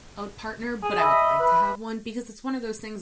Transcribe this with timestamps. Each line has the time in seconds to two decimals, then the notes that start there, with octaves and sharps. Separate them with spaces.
0.83 G#4
0.99 D#5 E5 B5 E6
1.40 B4